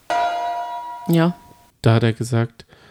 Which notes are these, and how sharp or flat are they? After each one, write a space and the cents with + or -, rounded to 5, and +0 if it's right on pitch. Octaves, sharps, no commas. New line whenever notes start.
B4 -40 F5 +0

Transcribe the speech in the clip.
Ja, Da hat er gesagt,